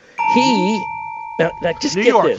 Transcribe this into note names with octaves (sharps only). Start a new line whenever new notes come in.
A5 A#5 D7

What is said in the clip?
he. Mm-hmm. Now, now just New get York. this.